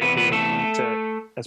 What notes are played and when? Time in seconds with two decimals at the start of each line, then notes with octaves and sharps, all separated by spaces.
0.01 E2 C3 E3 B3 B4
0.17 B3 B4
0.32 A3 A4